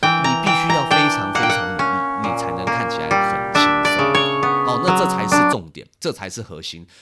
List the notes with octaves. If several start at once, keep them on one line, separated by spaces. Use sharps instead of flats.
E3 G5
A#5
E3 G5
A#5
D4 G5
A#3 F#5
G5
F#5
C#4
A#2
A#3
G3
D4 E5
D5
C#3
C#5
B3
F#3
D4